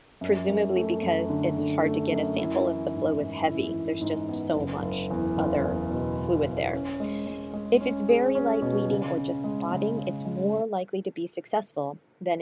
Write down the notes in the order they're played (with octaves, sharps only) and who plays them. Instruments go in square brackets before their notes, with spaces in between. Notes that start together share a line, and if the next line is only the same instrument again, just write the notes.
[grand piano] F#2
F#2
A3
F#2
D3
D3
A3
F#2
E4
E3
G#2
G#2
E4
E3
G#2
B3
F#1
F#1
E2
F#1
E2
B2
B2
E2
C#4
G#3
G#3
G#3
C#4
G#4
C#4
B2
C#3
C#3
G#3
C#3
C#3
G#3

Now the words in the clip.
presumably because it's hard to get a sample if the flow is heavy. There's just so much other fluid there. If it's very light bleeding or just spotting, it's more likely to be successful than